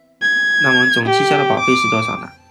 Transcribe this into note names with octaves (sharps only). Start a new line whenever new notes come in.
G#6
G4
D6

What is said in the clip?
那么总计交的保费是多少呢？